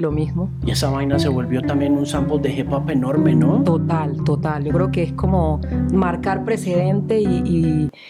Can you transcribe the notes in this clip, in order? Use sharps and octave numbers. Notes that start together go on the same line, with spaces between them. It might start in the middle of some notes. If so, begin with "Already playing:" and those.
D2 C3 F3
D2 C3 F3
F#2 C#3 E3 E4
F#2 C#3 E3 D4
D2 D3 F3 C#4
D2 D3 F3
G2 D#3 F#3 D#4
C#4
G2 D#3 F#3
D2 C#3 F3
D2 C#3 F3 C4
D#2 D3 F#3
C4
D#2 D3 F#3 B3
F#2 D3 F#3
F#2 D3 F#3
D#2 C#3 F#3 B3
B3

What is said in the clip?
lo mismo. Y esa vaina se volvió también un sample de hip hop enorme, ¿no? Total, total. Yo creo que es como marcar precedente y,